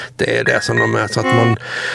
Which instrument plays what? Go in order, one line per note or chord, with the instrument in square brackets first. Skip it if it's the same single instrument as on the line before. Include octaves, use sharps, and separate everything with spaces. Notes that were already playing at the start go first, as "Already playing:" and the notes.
[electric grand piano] G#6 A#6
A#6
[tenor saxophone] C4 [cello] F#4